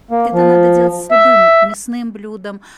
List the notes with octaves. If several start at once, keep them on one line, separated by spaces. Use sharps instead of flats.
A#3
F3
E5